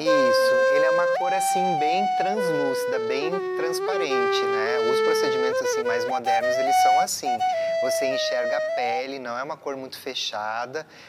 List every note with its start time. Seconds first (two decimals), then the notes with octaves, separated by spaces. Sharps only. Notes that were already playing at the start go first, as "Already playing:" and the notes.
0.05 C5
1.16 F#5
1.21 G5
1.78 F#5
2.36 B4
2.94 A4
3.22 F#4
3.31 G4
3.39 F#4
3.80 G4
3.87 A4
3.93 G4
4.09 G4
4.66 A4
5.52 C5
5.63 B4
5.73 A4
5.84 B4
6.09 G5
6.25 G5
6.41 D#5
6.54 E5
6.67 F#5
7.25 F#5
7.39 F#5
7.53 E5
8.11 D#5
8.69 E5
8.78 F#5
8.88 G5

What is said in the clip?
Isso, ele é uma cor assim bem translúcida, bem transparente, né? Os procedimentos assim mais modernos, eles são assim. Você enxerga a pele, não é uma cor muito fechada.